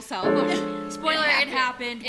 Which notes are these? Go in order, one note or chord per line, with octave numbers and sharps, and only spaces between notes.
F3 G#3 D4 A4 C#5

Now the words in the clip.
self. Spoiler, it happened. happened. It